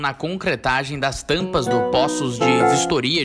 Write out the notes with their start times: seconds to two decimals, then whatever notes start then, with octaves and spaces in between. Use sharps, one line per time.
1.40 F#3
1.66 B3 F#5 B5
1.91 D#4
2.41 F3 C#4 A4 F5
2.60 F4 B4 F#5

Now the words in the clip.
na concretagem das tampas do poços de vistoria